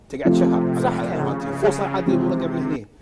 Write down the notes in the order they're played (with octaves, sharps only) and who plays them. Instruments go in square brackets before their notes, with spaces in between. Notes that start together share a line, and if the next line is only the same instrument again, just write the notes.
[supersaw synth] C3 [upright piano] F3 A3 C4 F4
[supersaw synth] C#3
[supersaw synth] C3 [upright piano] E3 G#3 C4 F4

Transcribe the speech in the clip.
تقعد شهر على صح على صح. وخصوصا عاد يجيبوا رقم من هني.